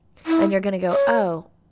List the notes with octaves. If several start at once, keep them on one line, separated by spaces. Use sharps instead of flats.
E4
C#5